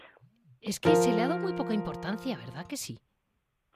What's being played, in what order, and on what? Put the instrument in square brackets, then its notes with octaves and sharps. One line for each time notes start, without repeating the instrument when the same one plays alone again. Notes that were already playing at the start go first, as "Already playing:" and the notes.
[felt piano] F3 A#4